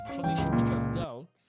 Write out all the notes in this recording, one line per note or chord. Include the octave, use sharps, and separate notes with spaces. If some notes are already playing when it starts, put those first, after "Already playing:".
Already playing: F5
C#4
E3 G5
C#2
A#2